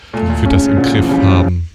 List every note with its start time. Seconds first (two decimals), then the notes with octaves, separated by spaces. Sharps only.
0.14 A#2 A3
0.30 A#2
0.46 C#3 C#4
0.61 C#3
0.77 A#2 D3
0.92 F3
0.98 E3
1.09 G3 C#4
1.20 F3